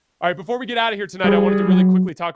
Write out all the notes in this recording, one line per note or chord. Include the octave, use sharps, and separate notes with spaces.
G3 G#4
F#3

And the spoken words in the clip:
All right, before we get out of here tonight, I wanted to really quickly talk